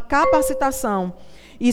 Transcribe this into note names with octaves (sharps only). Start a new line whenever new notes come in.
C5 C#6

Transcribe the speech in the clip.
capacitação e